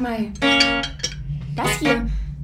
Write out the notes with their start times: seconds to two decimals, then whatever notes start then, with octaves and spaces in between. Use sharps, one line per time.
0.42 A#3 C#4
1.64 G#3 B3
1.85 A#3 C#4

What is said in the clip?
mal, das hier,